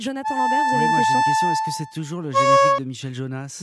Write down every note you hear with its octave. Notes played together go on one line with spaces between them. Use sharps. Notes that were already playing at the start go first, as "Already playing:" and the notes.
A5
C#5